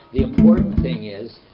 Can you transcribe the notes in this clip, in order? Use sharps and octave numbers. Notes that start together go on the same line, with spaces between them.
C4
A3
G3
E3